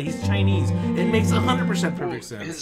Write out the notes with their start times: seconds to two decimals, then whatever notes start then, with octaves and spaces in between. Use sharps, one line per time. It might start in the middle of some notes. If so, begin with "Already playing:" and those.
0.06 A#3 C4
0.21 G2
0.37 G2
0.52 F3
0.68 F3
0.82 A#3
0.97 F3 A#3
1.12 G2
1.28 F3
1.43 F3 C4
1.58 A#3 C4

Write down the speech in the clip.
He's Chinese. It makes hundred percent Well, perfect sense.